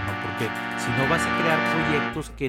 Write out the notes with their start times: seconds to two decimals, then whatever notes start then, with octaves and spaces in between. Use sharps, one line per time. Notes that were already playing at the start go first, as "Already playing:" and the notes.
Already playing: A#2 F#3 A#3 D4
0.91 D5